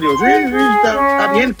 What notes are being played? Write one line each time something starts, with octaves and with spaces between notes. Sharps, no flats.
C6
F#5
G#4
C#4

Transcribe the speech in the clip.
Digo, sí, sí, está, está bien.